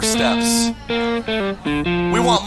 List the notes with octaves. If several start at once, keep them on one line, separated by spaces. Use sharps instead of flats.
A3
A#3
A#3
A3
G3
D3
F3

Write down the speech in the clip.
steps. We want